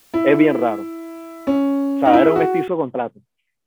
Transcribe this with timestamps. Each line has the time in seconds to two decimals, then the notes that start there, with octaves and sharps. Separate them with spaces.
0.14 E4
1.47 C#4
2.05 D#4
2.14 E4
2.25 G#4
2.36 F#4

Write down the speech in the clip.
es bien raro. O sea, era un mestizo con trato.